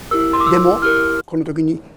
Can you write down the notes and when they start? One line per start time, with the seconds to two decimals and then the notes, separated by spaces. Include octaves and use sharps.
0.11 E4 G4 A#4 E6
0.33 C6
0.40 D6
0.46 E6
0.82 E4 G4 A#4 F6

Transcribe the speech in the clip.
でもこの時に